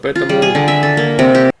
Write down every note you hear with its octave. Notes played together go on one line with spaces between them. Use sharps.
F4
G3
G#4
D3
E5
A4
A#3
C3
G4